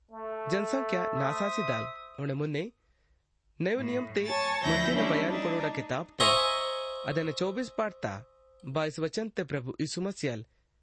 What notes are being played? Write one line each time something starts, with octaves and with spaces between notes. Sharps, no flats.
A3
C5 E5 D#6
A2
C#5 G#5 A5 A6
D2 F3 E4 G6 A#6
G3 A3 A#3 C#4 D4 E4
D4 D#4
C5 D#5 E5 G#5 A#5 C#6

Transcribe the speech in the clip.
जनसंख्या नासासी दाल उन्हें मुन्ने नयो नियम ते मती न बयान पड़ोड़ा किताब ते अदन चौबीस पाठता बाईस वचन ते प्रभु यीशु मसीहल